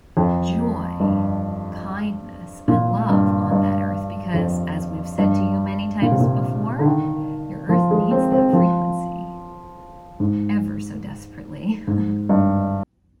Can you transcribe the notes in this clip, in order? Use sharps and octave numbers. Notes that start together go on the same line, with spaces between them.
F2
G2
A#2
G2
G2
F2
G2
A#2
C3
A#2
D3
D#3
F3
G#3
C4
C4
F3
G#2
G#2
G2